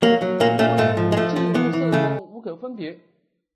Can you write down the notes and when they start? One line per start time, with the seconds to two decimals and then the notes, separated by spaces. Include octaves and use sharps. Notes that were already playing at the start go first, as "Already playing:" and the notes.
0.02 F#3 A#3
0.22 F#3
0.40 A#2 A#3
0.59 A#2 A3
0.78 G#2 A3
0.97 F3
1.12 G#3
1.17 F3 A3
1.36 F3
1.54 E3 B3
1.73 E3
1.92 C#3 A3